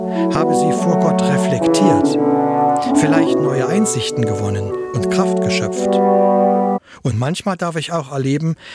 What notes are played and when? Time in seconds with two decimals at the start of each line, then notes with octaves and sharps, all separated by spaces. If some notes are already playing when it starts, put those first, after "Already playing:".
Already playing: F#3 A3
0.14 E4
0.35 G3 B3 F#4
0.76 F#3 A3
1.60 C#3 E3 E4
1.81 D4
2.01 B2 D3 C#4
2.85 A2 B3
2.91 C#4
2.95 D4
3.05 C#4
3.16 E4
3.26 B2 F#4
3.47 G4
3.69 A4
4.09 B2 D3
4.68 G4
4.72 F#4
4.93 F#3 A3 F#4
5.77 G3 B3
6.54 A4
6.60 G4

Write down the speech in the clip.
habe sie vor Gott reflektiert, vielleicht neue Einsichten gewonnen und Kraft geschöpft. Und manchmal darf ich auch erleben,